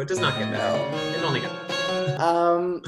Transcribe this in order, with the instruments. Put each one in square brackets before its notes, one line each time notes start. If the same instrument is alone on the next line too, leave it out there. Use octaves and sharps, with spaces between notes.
[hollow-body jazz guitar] A2 [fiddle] D#5
[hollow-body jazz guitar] A2
[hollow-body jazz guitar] G#2 [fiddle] D5
[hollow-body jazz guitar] C#3
[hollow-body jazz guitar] D#3 [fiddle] C#5
[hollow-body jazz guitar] E3
F3
[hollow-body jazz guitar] F3 [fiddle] C#5
[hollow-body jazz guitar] F#3